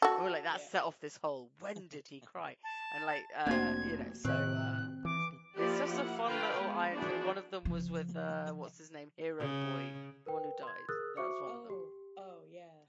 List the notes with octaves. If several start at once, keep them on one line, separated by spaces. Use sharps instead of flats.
F#4 A4
A5
F1 A3 A#3 C4 D4 F#4 C5 G#6
A2 C3 D#3 C4 D#5 F#6
E3 D6
F3 A#3 E4 G4 D5
A#3 E4 F#5
D3 F4 B4 F5 G5
G#3 B3
E3 B3 D4 F#4 G#4 C5
C#3 F3
C#3
A#4 B4 G5
C6 G#6
G#4 A#4 D#6 E6 F#6 A6
F#4 C5 E5 C#6 D6 C#7
G4